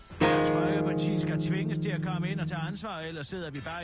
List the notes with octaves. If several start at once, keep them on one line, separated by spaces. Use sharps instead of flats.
D#3 F3 G#3